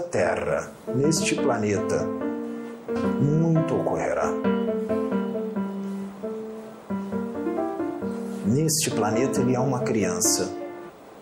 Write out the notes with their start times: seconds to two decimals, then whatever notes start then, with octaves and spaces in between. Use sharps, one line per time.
0.21 A3
0.87 A3
1.04 G3
1.17 G3
1.21 A3
1.38 A#3 D4
1.77 A3 C4
1.99 A3 C4
2.21 A#3 D4
2.88 A#3
2.96 C4
3.04 G3 A#3
3.55 C4 E4
4.22 A3 C4
4.44 G3 A#3
4.67 A3
4.89 A3 C4
5.11 G3 A#3
5.34 A3
5.56 G3
6.23 A3
6.90 G3
7.12 G3 A#3
7.35 A#3 D4
7.46 F4
7.57 E4 G4
7.79 D4 F4
8.02 G3 A#3
8.91 A#3 D4
9.13 C4 E4
9.26 A3
9.36 G3 A#3
9.58 A3
9.81 A3
10.02 A3
10.24 D4 F4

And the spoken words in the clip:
terra, neste planeta, muito ocorrerá. Neste planeta ele é uma criança,